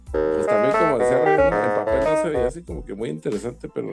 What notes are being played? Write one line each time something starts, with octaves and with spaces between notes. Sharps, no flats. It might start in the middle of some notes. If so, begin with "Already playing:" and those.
D#2
G#3
A3
B2
G4
C#4
G#2
A2
D#4
B2